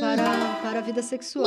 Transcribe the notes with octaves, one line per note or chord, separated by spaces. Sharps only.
D#4
G#3
G4
E4